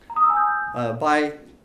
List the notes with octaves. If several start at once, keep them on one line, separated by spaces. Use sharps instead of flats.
A#5
D#6
E6
G#5
G6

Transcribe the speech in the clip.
Uh, by